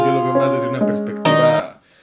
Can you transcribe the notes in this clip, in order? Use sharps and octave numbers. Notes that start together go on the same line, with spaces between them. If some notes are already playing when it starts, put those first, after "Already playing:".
Already playing: F4 G#4
C#4
G#3
D#3 D#4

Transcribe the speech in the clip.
yo lo veo más desde una perspectiva...